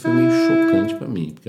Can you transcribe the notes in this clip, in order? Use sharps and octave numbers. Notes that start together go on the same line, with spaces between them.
E4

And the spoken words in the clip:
foi meio chocante para mim, porque